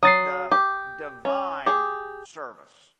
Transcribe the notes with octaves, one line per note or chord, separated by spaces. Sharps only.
F#3 D#6 A6 C7
G4
C#4
G4 G#4